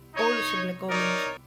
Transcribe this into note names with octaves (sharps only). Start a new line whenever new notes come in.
D#4 C#5
D#4 A#4 C#5 D5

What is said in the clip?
όλους τους εμπλεκόμενους